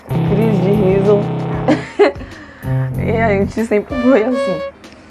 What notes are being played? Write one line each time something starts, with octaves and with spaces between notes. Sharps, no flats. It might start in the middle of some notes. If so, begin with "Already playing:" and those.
C3 E3
C3
F#1
D5
C#5